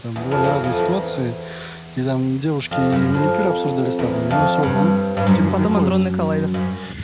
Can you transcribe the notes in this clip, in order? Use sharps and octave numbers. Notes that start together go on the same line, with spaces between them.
E2
F2
F2
E2
F2
E2
F2
F#2
F2
E2
F2
G2
G2
F#2
F#2